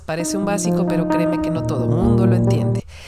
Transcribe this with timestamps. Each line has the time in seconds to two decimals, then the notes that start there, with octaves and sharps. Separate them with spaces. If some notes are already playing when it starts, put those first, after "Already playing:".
0.20 D#4
0.42 F3
0.65 F3
0.88 D#4
1.10 D#4
1.33 D#4
1.56 A#2
1.79 A#2
2.01 A#2
2.24 G3
2.47 G3